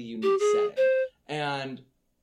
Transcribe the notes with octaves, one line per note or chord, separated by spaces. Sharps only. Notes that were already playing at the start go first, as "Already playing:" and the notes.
G4
G#4
C5